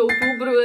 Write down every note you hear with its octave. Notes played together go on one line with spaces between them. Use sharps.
A6 C7
A6 C7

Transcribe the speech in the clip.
outubro.